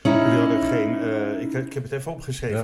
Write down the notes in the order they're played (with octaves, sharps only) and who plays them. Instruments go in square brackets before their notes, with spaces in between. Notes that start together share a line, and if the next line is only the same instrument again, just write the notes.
[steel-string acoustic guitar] C#4 D#4 E4